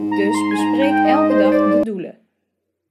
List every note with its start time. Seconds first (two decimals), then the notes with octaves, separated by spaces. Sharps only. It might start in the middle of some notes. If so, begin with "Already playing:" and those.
Already playing: G#2
0.11 A#5
0.30 A#5
0.35 C6
0.51 G#5
0.58 G#2 A#5
0.82 G5
1.05 D#5
1.30 C5
1.44 C5
1.52 D5